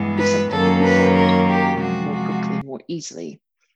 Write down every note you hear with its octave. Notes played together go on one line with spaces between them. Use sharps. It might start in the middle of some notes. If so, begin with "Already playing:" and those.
Already playing: G2 E3 G#3 B3
B4
F#2 D#3 F#3 A#3 C#4 A4
B4
A#4
G4
C3 F3 G#3 F#4
F#4